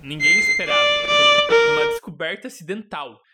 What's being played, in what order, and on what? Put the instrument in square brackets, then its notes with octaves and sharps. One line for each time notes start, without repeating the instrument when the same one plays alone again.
[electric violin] C7
D5
D5
A#4